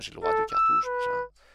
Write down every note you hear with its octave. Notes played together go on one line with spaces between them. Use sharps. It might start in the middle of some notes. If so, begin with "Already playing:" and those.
A4
E6
B4